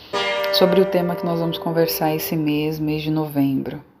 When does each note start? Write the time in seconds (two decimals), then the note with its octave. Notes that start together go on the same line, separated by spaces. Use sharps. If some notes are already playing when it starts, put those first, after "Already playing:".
0.13 G3 A#3